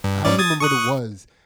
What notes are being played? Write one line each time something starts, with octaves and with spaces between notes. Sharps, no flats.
G2
G#2 C#4 D5
D#6 G#6 A6
C#6 D#6 F#6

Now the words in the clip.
I don't remember what it was,